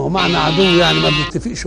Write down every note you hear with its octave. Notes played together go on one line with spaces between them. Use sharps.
C#3
D#3
D#3
F3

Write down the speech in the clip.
هو معنى عدو يعني ما بنتفقش